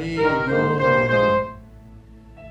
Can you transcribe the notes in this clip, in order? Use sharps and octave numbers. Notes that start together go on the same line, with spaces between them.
G2 D#3 G3 A#4
G#2 D#3 A#3 C5
G2 G3 A#3 C5
G2 F3 G#3 C5